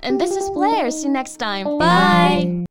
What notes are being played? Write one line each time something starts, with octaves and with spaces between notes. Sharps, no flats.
G4
F4
G4
G4
D4
D#4
D#4
D4
F3
G3
F3
G3
F3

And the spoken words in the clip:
And this is Blair. See you next time. Bye.